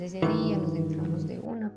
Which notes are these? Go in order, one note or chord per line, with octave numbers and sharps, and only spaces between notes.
G2 D#3 E3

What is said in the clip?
ese día, nos entramos de una